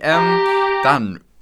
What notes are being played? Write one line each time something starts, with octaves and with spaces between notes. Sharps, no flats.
G4 A#5